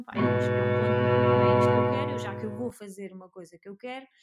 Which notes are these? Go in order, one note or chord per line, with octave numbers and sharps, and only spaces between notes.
G#2 B2